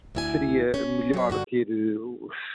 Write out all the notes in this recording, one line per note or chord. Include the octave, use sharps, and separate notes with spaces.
D2 E4 G#5
C#4
F#3 C#5
G2 D3 F#4